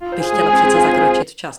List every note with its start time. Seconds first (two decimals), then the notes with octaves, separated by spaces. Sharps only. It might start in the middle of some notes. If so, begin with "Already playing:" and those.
Already playing: F4
0.12 C5
0.22 G#4
0.32 G#3
0.53 C4
0.74 F4
0.93 C5